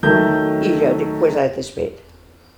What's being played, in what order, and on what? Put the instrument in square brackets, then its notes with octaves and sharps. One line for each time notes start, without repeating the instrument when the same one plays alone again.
[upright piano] D#3 F#3 A3 G6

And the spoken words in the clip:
I jo dic, pues ara t'espero.